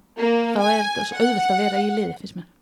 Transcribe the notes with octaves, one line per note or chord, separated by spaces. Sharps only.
A#3
G#5
F#5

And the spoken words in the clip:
þá er þetta svo auðvilt að vera í liði, finnst mér.